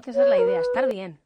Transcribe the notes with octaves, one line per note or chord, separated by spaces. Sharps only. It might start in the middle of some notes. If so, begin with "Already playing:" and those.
C#5
A#4
B4
C5